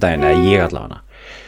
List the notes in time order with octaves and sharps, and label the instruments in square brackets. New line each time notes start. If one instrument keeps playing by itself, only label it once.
[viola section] F#4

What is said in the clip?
daginn, eða ég allavega.